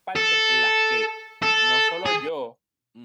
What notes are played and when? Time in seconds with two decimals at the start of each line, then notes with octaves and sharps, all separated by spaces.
0.15 A4
1.43 A4
2.06 G#4